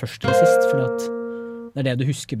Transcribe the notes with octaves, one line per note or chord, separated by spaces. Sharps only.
A#3 C5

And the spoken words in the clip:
først eller sist. For det er det du husker